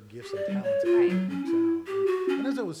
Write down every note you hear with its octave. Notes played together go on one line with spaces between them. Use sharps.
G4
D5
G3
C#5
F4
F#3
C#4
E4
G4
F#4
C#4